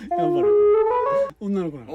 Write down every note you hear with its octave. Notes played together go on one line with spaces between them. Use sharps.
F4
G#4
A4
A4
B4
C#5